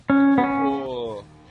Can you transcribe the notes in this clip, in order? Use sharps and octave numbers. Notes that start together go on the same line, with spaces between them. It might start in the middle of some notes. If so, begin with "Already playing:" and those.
C#4
B3
C#4